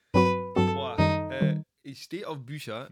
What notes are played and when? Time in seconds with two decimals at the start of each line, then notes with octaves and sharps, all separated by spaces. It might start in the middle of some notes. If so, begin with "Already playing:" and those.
0.14 G2 F#3 C4 F#4 B4
0.56 G2 F#3 C4 F#4 A4
0.98 F#2 D#3 G3 D#4
1.41 D#3 G3